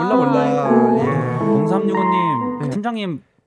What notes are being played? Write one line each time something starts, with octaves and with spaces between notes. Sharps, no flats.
C4 B4
A#3 B3 F#4 A4 G#5
D#3 C#6
G#3 E4 A4
A#5 C6
B3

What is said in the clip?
몰라, 몰라. 아이고. 예. 0365님, 네. 팀장님